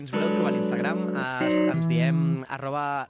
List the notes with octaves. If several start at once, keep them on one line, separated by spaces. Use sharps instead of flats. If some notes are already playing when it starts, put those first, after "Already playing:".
F#3 G#3 D4 A4 B4
F#3 D#4 C5 D5
E3